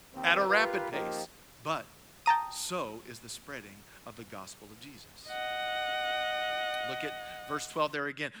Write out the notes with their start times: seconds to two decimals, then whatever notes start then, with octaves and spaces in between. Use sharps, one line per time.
0.14 D#2 C4
0.49 F4 G4 A#4 B4
0.92 F3 A#3 D#4 F4 G4
2.26 G5 A5 A#5 D#6
5.28 D#5 F#5